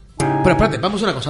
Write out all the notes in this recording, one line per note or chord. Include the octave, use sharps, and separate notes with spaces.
A2 C#3 D#4 G4 G#5 G6